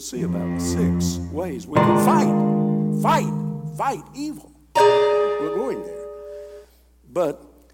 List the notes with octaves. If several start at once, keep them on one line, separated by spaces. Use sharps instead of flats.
F2
D3 D#3 G#3 A#3 F4 D5
G#4 C5 D5 A#5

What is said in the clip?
see about six ways we can fight. Fight, fight evil. All right, we're going there. But